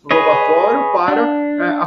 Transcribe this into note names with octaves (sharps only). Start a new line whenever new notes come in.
G#4 B4 C#5 D#5
D4